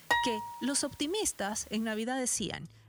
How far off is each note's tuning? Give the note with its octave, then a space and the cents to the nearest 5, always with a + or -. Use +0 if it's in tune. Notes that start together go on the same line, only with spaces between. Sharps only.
A#5 +25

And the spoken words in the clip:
que los optimistas en Navidad decían,